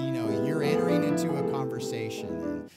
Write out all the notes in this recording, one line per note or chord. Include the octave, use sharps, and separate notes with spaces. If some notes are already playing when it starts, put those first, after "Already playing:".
Already playing: E4
C3 G#3 B3
A2 F3 B3 A4
G#4
D4
A2 F3 B3 D4
E4
G#4
C3 E3 A3 A4
C3 E3 A3
A2 G#3 B3
E4
D4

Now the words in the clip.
you know, you're entering into a conversation and